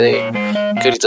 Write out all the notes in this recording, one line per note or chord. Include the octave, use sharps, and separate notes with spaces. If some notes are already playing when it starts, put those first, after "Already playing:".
Already playing: A#2
C#5
G#3 C5
D#5
A#2 F5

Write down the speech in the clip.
de que ahorita